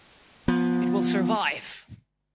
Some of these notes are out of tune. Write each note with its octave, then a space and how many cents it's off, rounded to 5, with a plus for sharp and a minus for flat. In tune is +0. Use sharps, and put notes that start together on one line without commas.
F3 +15 B3 -10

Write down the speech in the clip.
it will survive.